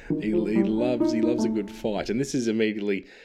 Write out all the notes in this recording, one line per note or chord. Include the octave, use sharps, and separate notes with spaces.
D#3
F3
G3
D4
D#4
D#4
A3